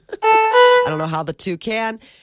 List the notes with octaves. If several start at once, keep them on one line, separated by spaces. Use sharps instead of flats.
A4
B4